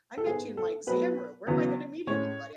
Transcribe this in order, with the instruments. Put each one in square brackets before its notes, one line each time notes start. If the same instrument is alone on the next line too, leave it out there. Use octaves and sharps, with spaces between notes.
[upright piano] A4
G#2 G#3 B3 G#4
A4
B2 F#3 B3 B4
E2 C#3 F#3 B3
A2 G#3 C#4 C#5